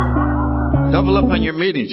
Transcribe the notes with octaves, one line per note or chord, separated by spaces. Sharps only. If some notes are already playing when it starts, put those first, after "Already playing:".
Already playing: C#2 B2
D4
C#2 C#3 C#4
B3
A3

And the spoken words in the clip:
Double up on your meetings.